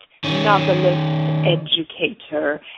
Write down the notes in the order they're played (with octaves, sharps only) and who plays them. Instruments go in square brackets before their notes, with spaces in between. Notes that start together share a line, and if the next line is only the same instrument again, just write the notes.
[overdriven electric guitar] D#3 C#4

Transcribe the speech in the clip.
novelist, educator,